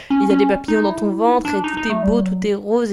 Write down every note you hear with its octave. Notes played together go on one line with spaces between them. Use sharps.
C#4
C#4
D#4
E4
D#4
D4
D#4
D#4
A3
G3
F#3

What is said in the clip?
il y a des papillons dans ton ventre et tout est beau, tout est rose